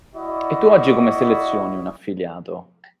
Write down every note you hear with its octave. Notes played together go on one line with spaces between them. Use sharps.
E4 F#4 D5 D#5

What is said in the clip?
E tu oggi come selezioni un affiliato?